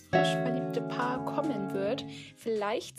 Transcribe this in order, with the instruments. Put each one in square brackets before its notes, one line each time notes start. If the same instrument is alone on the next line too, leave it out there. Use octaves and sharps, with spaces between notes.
[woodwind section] D3 A3 C#4 [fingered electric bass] E3 [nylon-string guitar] F#4 [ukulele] C#5 E5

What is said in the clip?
frisch verliebte Paar kommen wird. Vielleicht